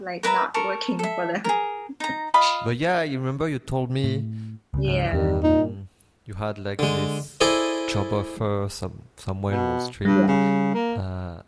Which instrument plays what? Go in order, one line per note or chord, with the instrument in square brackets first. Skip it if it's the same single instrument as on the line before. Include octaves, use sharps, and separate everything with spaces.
[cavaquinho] A#4 B4 E5 A#5
A4 A#4 C#6
A4 E5
G#4 A#4
D#4 A#5
F4 D#5 F5 B5
[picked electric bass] A2
C#2 C#3
[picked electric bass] E2 C4 [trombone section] D#3 G3
[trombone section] A#2 [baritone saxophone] D#4
[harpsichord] D3 G#3
E4 G#4 A4 C5 D5 D#5
[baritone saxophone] B2
[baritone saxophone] G2 [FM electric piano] G3
[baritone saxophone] C#3
A#3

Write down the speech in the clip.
like not working for them. but yeah, you remember you told me. Yeah. Um, you had like this job offer some somewhere in Wall Street. Yeah. Uh,